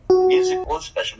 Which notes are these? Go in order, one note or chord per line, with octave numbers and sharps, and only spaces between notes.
F#4